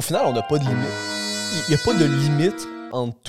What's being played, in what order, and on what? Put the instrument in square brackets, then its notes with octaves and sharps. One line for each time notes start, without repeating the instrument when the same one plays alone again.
[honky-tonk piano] C5 F5 G5
[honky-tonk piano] G#2 [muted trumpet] B4
[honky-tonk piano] A#3 E4